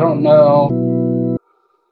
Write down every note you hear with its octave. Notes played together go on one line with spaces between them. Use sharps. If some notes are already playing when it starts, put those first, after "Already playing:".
Already playing: C3 D#3 F#3 A#3
B2 F#3 B3 E4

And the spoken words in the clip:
don't know.